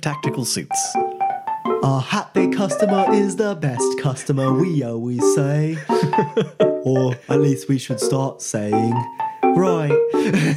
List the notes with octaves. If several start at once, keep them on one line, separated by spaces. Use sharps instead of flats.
C6
A3 D#4 F#4 A4 A#5
G5
F#5
A#3 F#4 A4 G5
G5
F#5
A5
A#3 F#4 A4 C6
C4 D#4 F#4 A4
D5
D#5
F#5
G5
A3 C4 F#4 A4 A5
C4 G4 A#5
D6
C4 D#4 G4 C6
D4 G4
A#3 F#4 A4 A#5
A5
D4 F#4 A4 D#5
D5
D4 G4 A#4
C5
A#3 F#4 A4 A#4
C4 D#4 F#4 A4 G5
A5
A#5
A5
C4 F#4 A4 G5
A4
A#4
D4 F#4 A4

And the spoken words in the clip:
tactical suits. A happy customer is the best customer, we always say. or at least we should start saying. Right.